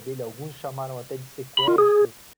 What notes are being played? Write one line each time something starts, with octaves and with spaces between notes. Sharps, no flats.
B5
F4
G#4